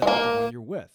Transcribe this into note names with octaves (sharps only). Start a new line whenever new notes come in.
G#3
A#3